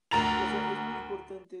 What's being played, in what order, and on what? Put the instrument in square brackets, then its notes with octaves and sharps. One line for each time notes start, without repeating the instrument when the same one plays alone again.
[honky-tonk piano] D2 A#4 A#5 A6 F7